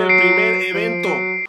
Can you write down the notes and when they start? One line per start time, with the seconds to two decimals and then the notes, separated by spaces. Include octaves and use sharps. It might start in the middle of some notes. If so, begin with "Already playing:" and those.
Already playing: F#3
0.09 C7 D7
0.74 F3
1.06 F#3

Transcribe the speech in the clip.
el primer evento?